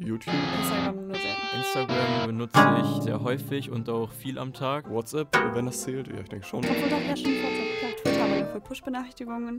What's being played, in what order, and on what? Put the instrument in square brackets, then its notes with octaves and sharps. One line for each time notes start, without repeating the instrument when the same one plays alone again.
[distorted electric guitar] F2 G#4
G4
A#3 E4
[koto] A#2 D3 G3 G#3 C#4 G#4
G#3 A#3 B3 F#4 G4
[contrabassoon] B1 [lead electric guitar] F2 E3 [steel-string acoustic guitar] A#3 D4
[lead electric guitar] G#4 A5 [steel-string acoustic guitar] A4
[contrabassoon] C#2 [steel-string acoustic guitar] A#2 D#4 D5 [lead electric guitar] D#3 C#4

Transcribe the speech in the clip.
YouTube. Instagram nur selten. Instagram benutze ich sehr häufig und auch viel am Tag. WhatsApp, wenn das zählt, ja, ich denke schon. Obwohl doch, ja, schon WhatsApp, klar. Twitter aber nur für Push-Benachrichtigungen.